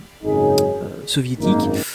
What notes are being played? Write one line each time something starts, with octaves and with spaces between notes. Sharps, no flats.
G#1 F#2 C#3 F#3 D#4 G#4
G#1 F#2 D#3 A#3 D#4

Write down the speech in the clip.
euh, soviétique,